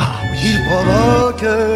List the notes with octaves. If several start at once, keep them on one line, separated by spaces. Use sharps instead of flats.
C2 A5
B1 A2 D4 D#4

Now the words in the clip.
Il provoque